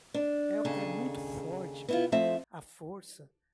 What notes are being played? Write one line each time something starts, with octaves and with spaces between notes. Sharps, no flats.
D4
D#2 C#3 G#4 A4
B3 E4 F4
F3 A3 C4 E5